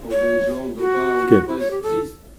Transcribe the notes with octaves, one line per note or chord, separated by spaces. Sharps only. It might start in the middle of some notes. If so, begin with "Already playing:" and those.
C#5
F#4
E4
C#5
G4
A4